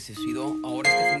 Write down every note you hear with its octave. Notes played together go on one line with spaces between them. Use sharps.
D#4
F3 A#3 G#4 C7